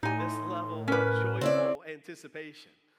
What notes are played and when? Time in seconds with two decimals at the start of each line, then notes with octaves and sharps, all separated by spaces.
0.03 A2 D#4 G4 G#5
0.18 C6
0.88 C#4 A#4 B4
1.41 C#3 C4 E4 C#5 D5